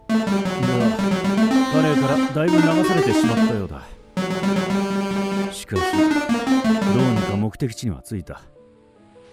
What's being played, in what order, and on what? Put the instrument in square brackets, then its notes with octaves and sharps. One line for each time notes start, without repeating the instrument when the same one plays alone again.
[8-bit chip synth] A3
G3
F#3
F#3
A3
G3
F#3
G3
A3
C4
D#4
D4
D#4
F#4
G4
D#4
A#3
A3
F#3
F#3
G3
F#3
G3
F#4
D#4
D4
A#3
C4
A3
G3
F#3
F#3